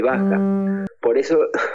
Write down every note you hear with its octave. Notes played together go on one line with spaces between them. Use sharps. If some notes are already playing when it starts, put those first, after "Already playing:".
G3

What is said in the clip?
baja. Por eso